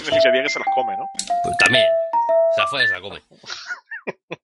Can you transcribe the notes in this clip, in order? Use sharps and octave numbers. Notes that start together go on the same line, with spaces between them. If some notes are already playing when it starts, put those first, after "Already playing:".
E5
C7
G5
F5
A6
E5
A#5
E5
D6
A6